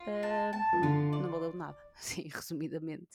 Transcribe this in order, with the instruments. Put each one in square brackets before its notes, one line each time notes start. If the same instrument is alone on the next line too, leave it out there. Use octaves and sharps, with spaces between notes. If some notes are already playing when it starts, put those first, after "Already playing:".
Already playing: [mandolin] F4
A5
A5
[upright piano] F3
[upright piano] D3 [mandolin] F4
[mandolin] D5